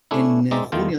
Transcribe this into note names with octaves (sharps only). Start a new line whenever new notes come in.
A3 C#4 D4 E4
G#3 C4 D#4 D5 E5
E2 D#3 A3 F4 G5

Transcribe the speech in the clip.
en eh, junio